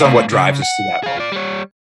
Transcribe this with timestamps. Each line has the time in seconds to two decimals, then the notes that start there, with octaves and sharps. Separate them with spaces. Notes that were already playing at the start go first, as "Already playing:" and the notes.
0.01 A3 F5
0.32 C#3
0.62 F#5
1.03 G#4 F5
1.17 F4 D5
1.32 G3 C#5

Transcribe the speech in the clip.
on what drives us to that moment.